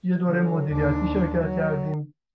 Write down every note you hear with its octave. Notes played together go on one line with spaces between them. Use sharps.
D3 F#3
D#2 D4
F#3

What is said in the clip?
یه دوره مدیریتی شرکت کردیم